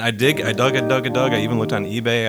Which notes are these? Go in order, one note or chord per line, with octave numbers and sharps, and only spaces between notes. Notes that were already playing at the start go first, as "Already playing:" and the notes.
A2 G3 A#3 D#4 G4
D#4 G4
D#2 D#3 A#3 D4 F4
D#4 G4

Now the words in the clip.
I dig. I dug and dug and dug. I even looked on eBay.